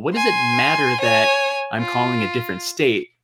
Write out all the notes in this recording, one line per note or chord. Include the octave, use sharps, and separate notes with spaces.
G#5 C6
C#5 G#5
F4